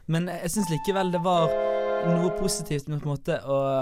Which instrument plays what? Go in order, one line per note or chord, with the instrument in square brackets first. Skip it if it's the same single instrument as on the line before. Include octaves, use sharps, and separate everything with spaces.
[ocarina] A5
[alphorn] G#3 [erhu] F4 [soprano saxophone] C5 [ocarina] E5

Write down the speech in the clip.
Men jeg syns likevel det var noe positivt med på en måte å